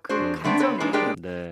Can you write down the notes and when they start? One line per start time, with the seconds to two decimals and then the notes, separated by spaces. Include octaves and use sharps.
0.09 D4 F#4 G#4 C5
0.44 D3 A3 B3 C4 D4
0.60 B3 C4 A4 B4 C#5
0.80 A#2 G#3 A#3 D4 D#4
0.93 G#3 D4 G4 A#4 D5 G5